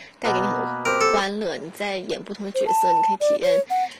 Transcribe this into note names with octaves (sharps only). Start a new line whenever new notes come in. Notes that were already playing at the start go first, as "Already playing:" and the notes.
B2 A#3 B3
C4 G4 A#4
A4
C5
A5
D5
C#5
F#5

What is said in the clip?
带给你很多欢乐。你在演不同的角色，你可以体验。